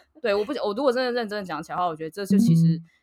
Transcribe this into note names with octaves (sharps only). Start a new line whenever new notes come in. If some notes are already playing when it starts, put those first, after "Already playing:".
G3
A#3
E3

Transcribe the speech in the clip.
对，我不，我如果真的认真的讲起来的话，我觉得这就其实